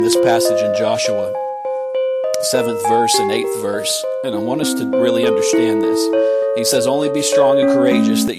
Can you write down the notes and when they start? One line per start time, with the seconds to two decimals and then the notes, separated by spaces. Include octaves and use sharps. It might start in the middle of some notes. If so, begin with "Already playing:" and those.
Already playing: F4
0.15 C5
0.45 D#5
0.76 D#5
1.05 C5
1.35 G#5
1.65 C5
1.95 C5
2.24 D#5
2.54 A#4
2.85 G#5
3.14 G4
3.44 A#4
3.74 D#5
4.04 C5
4.33 E4
4.63 C4
4.93 C5
5.23 A4
5.53 E4
5.83 A4
6.13 C#5
6.42 A4
6.72 C#5
7.02 A4
7.32 C#5
7.62 C#4
7.91 A3